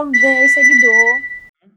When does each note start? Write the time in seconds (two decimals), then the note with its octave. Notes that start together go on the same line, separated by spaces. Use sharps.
0.14 B6